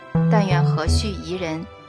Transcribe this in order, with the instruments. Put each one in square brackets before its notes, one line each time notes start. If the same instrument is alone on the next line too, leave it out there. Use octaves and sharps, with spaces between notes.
[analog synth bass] E3
D3
E2